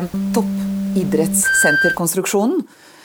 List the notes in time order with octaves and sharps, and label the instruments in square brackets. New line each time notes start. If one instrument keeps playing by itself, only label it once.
[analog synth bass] G3
[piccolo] G6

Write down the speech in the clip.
toppidrettssenterkonstruksjonen.